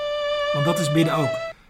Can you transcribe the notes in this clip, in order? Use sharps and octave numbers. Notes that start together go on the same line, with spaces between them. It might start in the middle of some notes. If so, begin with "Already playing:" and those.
Already playing: D5
E5